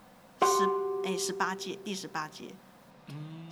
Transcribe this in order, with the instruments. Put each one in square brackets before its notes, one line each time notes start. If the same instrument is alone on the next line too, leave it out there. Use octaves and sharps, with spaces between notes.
[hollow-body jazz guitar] F#4 G4 F#5 C6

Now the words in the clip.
十哎十八届第十八届，嗯。